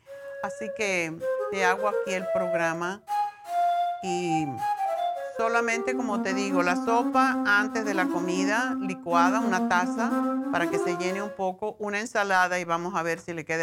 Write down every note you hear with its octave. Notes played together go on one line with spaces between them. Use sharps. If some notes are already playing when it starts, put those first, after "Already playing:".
C#5
C5
G#4
A#4
C5
A#4
C#5
E5
G#5
F5
G5
G#5
G5
E5
F5
C#5
C5
A#4
G4
C4
A#3
C4
C#4
C4
C4
C#4
C4
C4
C4
C4
C#4
E4
C#4
E4
C#4
E4
C#4
C4
C4
C4
A#3
A#3
A#3
C4
A#3
C4
C4
C#4
C#4
E4
G4
F4
C#5